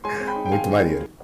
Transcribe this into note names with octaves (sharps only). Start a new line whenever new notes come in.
G#3 G#5 C6
C4
G5 B5
D#4
G5
D#3 F5 G#5
G#3
C4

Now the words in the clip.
Muito maneiro.